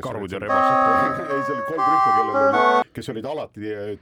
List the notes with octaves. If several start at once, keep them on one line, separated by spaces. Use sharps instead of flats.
C4 C#5 D#5
C#5
G4 C6
C#4
A3 B3 F#5 C#6